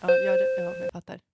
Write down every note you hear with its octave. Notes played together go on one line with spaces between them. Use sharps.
C5